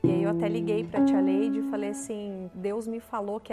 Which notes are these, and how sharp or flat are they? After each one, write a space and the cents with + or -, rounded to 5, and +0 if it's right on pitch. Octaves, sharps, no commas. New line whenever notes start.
E3 +40
C#4 -15